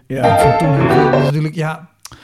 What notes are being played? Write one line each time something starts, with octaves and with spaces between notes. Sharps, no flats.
A#4 D#5 F5 G5 A5
A4 F5
C#4
D2 E3
B3 F#4 G4
C5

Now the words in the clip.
Ja. Ik vond toen heel veel. Is natuurlijk, ja...